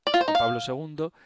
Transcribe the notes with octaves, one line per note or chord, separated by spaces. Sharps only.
D5
F4
C5
D#4
F5